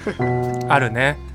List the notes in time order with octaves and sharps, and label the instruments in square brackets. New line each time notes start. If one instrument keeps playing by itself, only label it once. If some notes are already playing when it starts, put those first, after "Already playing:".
[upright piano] B2 B6